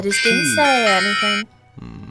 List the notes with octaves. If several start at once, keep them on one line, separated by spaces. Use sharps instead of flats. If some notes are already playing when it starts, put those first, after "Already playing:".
G6 C7 D7
F#6 C7 D#7
F6 F#6 A6 D7
E6 A#6 C7
A#6 C#7
D7 F#7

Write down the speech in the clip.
just she, didn't say anything.